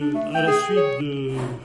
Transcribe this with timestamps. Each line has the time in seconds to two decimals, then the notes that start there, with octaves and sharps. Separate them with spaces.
0.01 D4
0.15 A3
0.35 G5
0.47 G#4
0.77 C#5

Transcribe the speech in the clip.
à la suite de